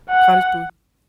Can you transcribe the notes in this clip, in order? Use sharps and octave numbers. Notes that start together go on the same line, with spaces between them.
F#5